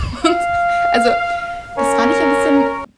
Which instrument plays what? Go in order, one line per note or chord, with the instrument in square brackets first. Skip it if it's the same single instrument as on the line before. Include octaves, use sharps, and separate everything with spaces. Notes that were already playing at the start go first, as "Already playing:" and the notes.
[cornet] F5
[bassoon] C#4 [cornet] A#4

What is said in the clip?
Und also, das fand ich ein bisschen